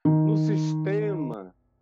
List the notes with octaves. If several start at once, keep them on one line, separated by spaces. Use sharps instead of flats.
D#3